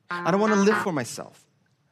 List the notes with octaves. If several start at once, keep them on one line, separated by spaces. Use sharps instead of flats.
F3
G3 D4
A#2 F3 F#3 G#3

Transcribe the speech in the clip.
I don't want to live for myself.